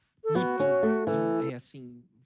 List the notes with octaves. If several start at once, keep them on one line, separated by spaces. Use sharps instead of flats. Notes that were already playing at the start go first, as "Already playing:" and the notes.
A4
B3 F#4
C#4
A3
E3 A4